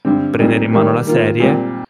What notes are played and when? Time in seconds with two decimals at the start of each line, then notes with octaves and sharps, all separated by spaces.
0.05 G2 D3 G3 C4
0.39 A#2 G3 C4 D#4
0.73 D#3 G3 A#3
1.07 D#3 A#3 F4
1.40 A#2 G3 C4